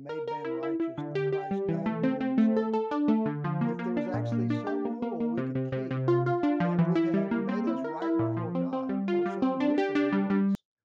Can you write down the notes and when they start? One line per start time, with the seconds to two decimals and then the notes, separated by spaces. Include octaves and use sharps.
0.09 A#4
0.28 A#4
0.45 E4
0.63 E4
0.80 E4
0.98 D3
1.15 G4
1.32 G4
1.51 G3
1.68 E3
1.86 A3
2.03 C4
2.20 C4
2.38 A3
2.57 A4
2.73 A4
2.91 D4
3.08 A3
3.26 D3
3.44 F3
3.61 A#3
3.79 A#3
3.97 D4
4.14 A#2
4.32 A#3
4.50 D4
4.67 G4
4.85 A#3
5.02 A#3
5.20 A#3
5.37 C3
5.55 C3
5.72 C3
5.91 C3
6.08 F4
6.26 F4
6.43 D4
6.60 F3
6.79 E3
6.95 E4
7.14 G3
7.31 A#3
7.49 C4
7.67 E4
7.84 A#4
8.02 E4
8.19 A#2
8.37 F3
8.55 C4
8.73 C4
8.89 G3
9.08 F4
9.26 G3
9.42 C4
9.60 D4
9.78 G4
9.95 D4
10.12 G3
10.30 G3